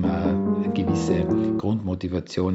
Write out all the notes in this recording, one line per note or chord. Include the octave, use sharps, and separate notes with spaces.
G2
G2
G#3
A#3
E2
F#3
A2